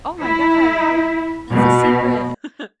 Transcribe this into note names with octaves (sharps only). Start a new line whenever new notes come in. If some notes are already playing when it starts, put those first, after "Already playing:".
E4
B2